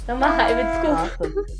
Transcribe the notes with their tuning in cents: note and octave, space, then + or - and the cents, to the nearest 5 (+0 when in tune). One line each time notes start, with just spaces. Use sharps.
E4 +0 F5 +0